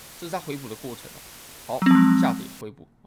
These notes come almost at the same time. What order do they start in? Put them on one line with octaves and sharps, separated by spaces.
F#3 C4 F3 G#3